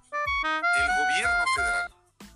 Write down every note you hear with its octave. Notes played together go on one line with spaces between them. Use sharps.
D5
C#6
D#4
F5
F#5
F5
C6
F5